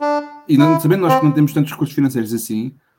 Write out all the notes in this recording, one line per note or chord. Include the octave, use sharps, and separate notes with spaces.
D4
E4
C4